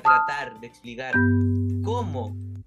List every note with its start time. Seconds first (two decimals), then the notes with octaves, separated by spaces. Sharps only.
0.05 A5 D#6 F6
1.13 G2 B3 G6